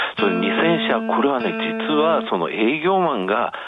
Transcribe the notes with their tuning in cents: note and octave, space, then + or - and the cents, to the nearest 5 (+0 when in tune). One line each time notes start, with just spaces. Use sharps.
A3 +35
A3 +25